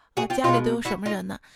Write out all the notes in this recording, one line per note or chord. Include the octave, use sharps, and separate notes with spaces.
F#4 G#4
F4 G4
B2 G#3 D#4 F4
E4 F#4
D#4 F4